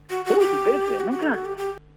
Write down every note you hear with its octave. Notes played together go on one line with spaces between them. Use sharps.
F#4
F#4
G4
F#4
F#4
A4
F#4
G4
G4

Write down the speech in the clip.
¿Te gusta IPF? Me encanta.